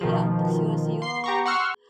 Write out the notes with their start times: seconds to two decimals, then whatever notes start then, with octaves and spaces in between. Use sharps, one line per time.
0.01 B2 D#3 F3
1.02 C6 C7
1.24 G4 A#5 C#6
1.45 F#5 C6 C#6 E6 F6